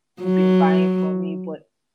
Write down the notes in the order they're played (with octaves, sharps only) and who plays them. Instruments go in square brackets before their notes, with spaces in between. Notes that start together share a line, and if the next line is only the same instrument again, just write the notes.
[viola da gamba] F#3